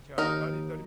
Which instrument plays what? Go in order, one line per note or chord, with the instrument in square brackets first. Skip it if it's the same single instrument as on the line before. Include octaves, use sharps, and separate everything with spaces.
[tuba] D#2 [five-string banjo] D#4 A#4